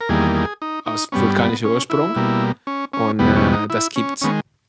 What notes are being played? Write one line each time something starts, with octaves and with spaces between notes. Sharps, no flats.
A#4
E2 D#3 G3 A#3 G#4
G#4
D#4
D#4
G2 G3 B3 C#4
B3
C#4
E4
B2 G3 A#3
C#4
C#4
E2 B2 G3 B3
C#4
D#4
E4
C#4
D#3 G#3 B3 C#4